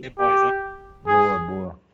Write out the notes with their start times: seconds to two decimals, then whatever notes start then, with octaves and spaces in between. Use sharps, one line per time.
0.19 G4
1.07 G#4